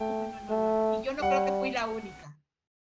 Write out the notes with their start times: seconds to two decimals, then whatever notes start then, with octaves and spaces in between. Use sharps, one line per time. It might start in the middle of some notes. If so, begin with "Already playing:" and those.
Already playing: A3 G5
0.49 A3
1.21 G3 F#5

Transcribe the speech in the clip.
no, no, no, no, no. Y yo no creo que fui la única.